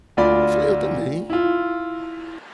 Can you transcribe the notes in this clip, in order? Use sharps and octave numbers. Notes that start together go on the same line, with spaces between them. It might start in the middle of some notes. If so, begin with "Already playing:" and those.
D2 F4 D5 B5
E4 F4